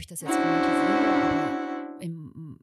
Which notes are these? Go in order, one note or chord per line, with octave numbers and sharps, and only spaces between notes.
C#4 D4 E4 F#4 C5